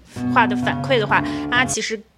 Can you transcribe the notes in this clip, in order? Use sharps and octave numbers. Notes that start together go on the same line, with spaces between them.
B2
C#3
D2 D3
C#3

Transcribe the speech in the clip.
画的反馈的话，它其实